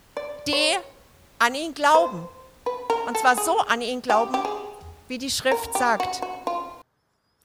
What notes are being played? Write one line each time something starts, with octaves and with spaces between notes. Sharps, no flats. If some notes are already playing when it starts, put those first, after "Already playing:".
D5
C#5
C5
B4
A#4
A4
G#4
G4
G4
G#4
A#4
G4
F#4
F#4
F4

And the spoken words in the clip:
die an ihn glauben. Und zwar so an ihn glauben, wie die Schrift sagt.